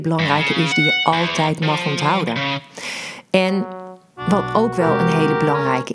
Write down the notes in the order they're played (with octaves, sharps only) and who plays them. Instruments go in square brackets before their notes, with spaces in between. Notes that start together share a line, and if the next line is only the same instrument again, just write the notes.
[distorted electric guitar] G2
C#3
F#5
E2
F3
C#3
[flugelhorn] F#3
[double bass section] B1 [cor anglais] D4 [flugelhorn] F#4
[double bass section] F1 C3 G#3 [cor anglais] G4 [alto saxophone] A#4
[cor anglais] C#4